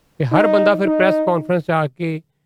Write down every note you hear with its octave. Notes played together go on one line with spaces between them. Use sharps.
D#4
D#4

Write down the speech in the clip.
ਤੇ ਹਰ ਬੰਦਾ ਫਿਰ ਪ੍ਰੈਸ ਕਾਨਫਰੰਸ 'ਚ ਆ ਕੇ